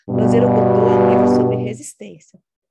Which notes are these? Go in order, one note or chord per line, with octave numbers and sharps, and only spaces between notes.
G2 B2